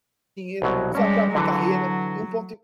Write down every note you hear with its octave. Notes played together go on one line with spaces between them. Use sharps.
C2 B2 F#3
G3 G#3 C#4 A5
D3 E3 F#3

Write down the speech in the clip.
dinheiro, sua própria carreira, e um ponto